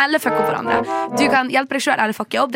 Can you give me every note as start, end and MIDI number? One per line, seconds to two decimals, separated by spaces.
0.24 0.51 51
0.24 0.51 63
0.24 0.51 69
0.63 0.79 45
0.63 0.79 58
0.63 0.79 59
0.63 0.79 65
0.63 0.79 70
0.85 1.04 64
0.85 1.04 67
1.08 1.31 49
1.08 1.31 56
1.08 1.31 58
1.08 1.31 59